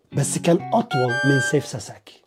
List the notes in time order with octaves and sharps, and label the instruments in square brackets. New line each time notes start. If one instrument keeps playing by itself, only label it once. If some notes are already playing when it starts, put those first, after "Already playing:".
[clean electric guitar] C#3 F#3
C3 F#4
[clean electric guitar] F#5 [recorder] F6
[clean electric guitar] G#4 D5 [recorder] G6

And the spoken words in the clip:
بس كان أطول من سيف ساساكي.